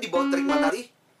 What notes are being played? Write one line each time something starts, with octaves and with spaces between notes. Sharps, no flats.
C#4
D4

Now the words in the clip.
di bawah terik matahari,